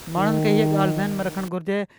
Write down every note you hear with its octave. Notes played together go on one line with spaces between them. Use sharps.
D#3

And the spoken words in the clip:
माण्हुनि खे हीअ ॻाल्हि ज़हन में रखणु घुरिजे